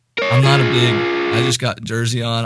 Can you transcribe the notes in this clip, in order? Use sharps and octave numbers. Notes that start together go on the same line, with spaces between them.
A#4 C#5
F4 G#4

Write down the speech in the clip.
I'm not a big. I just got jersey on.